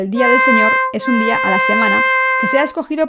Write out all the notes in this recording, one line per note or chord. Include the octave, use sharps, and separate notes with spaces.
C5
C5